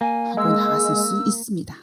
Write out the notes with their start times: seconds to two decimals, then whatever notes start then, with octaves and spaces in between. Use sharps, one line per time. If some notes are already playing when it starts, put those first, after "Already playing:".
0.01 A#3 G#5
0.37 G#3 E6